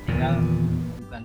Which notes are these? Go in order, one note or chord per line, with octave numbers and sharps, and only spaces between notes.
E2 A#2 D#3